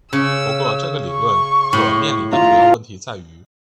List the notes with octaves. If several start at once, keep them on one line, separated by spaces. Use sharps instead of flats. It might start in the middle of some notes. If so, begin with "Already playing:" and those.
C#3 E6
C#6
A2
F4 A#5